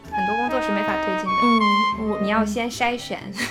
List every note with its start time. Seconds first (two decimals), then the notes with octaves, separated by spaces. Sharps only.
0.13 G#5
0.49 D#4
1.27 C#6
1.60 C6
2.07 D#5